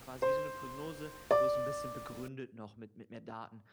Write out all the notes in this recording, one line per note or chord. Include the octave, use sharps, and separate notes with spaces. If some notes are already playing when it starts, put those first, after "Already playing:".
C5
D5